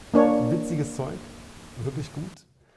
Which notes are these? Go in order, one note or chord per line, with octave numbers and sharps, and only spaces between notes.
A#3 D4 C#5